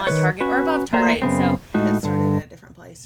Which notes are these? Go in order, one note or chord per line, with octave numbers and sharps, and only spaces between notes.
D#3 G3 B4 C#5
C#4 F#4 B4
A3 A#3 A#4 C5 D5 A#5
F#2 C#3 B3 C4
A2 G#3 D#4 F#4
G2 D3